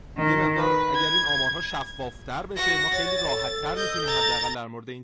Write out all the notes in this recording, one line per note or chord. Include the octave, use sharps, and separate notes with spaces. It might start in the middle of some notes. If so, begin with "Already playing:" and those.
D#3
B4
G#6
F#4 A#6
C#5 A6
A4
D#5 G6
A#5 A6